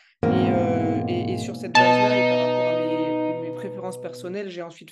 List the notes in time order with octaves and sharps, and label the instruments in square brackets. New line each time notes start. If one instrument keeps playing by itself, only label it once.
[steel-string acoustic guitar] E2 G#2 B2 G#3 A#3 C4
[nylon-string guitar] B2 [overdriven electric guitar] D#4 [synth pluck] A5